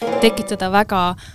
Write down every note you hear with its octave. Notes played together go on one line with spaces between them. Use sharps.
A#3
E3
C4
G3